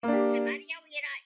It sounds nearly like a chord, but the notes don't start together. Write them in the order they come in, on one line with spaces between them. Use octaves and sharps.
A#3 D4 G4